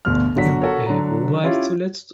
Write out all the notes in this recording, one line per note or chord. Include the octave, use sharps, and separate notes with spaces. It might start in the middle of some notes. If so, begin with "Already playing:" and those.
G1 D2 B2 F6
G1 D3 F#3 F#4 B6
F#4 A4 A#4 C#5
D3 F#3 A#5
C#4 E4 F4 G4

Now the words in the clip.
Ja. Äh, wo war ich zuletzt